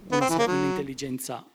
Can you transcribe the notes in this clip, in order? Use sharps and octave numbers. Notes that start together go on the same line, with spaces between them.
B3
C4
E3
A#3
F#3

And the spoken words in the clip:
una, un'intelligenza